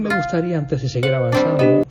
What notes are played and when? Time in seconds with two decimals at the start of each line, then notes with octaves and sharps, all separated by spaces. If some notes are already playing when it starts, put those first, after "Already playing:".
0.10 F4
1.03 C5 F#5
1.32 G3 C4 D4
1.59 B3 D4 G4 D#5